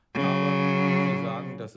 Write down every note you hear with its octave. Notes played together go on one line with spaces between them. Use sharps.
C#3 F#3